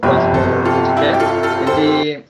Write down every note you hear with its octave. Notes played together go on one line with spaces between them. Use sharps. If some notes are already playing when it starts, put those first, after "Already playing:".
G1 F2 C3 G4 B4
A4 C5
F4 A4
E4 G4
G4
F4 A4
F4 A4
A4 C5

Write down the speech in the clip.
próximo podcast, ele,